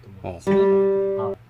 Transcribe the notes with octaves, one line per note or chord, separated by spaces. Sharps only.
G3